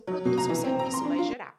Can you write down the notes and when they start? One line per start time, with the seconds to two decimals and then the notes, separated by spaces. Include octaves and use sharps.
0.07 F#3
0.25 B2
0.38 A#5
0.49 E3
0.64 C4
0.79 A#5
0.94 C6
1.05 D4
1.19 F4